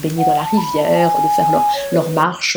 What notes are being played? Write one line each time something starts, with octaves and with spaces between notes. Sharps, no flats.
F#5
A5
A5
B5
A5
G#5
C#5
B4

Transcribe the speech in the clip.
baigner dans la rivière, de faire leur, marche.